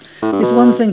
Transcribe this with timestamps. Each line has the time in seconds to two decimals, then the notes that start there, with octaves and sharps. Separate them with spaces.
0.22 A2
0.32 G2
0.42 B2